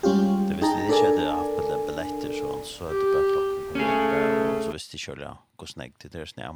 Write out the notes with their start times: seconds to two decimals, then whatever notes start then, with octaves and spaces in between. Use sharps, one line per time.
0.03 G3 G#3 C#4 F4 G4
0.62 D#4 G#4 G5 A5 A#5
0.89 D4 A4 A#4 D5 G#5
2.88 G4
3.75 A3 C#4 G#4